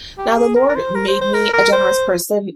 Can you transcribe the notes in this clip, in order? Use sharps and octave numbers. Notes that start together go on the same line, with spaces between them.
G4
G#4
A#4
A#4
C5
A#4
C5
C5
A#4
A#4
C5